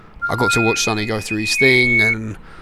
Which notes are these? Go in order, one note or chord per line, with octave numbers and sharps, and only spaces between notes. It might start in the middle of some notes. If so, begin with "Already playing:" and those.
F6
D#7
D#7
D#7
C#7